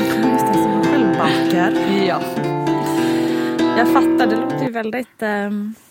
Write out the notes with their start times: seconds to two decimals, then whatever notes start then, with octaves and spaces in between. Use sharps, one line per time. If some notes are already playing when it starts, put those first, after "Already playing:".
Already playing: C3 E3 A#4
0.23 A3
0.53 E3
0.83 C3 C5
1.13 E3
1.45 C3
1.75 F3 F#4
1.98 F4
2.06 F3
2.21 F#4
2.36 D3
2.44 F4
2.67 G3 E4
2.98 B2
3.28 B2
3.59 B2 E4
3.89 F#3
4.19 C4
4.50 D3